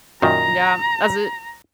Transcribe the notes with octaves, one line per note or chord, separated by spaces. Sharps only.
F#2 A#2 D#3 A#5